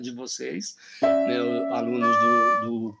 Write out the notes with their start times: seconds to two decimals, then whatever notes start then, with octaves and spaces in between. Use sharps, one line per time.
1.02 C#4 D5 E5
2.02 D5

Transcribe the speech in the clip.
de vocês, né, alunos do, do,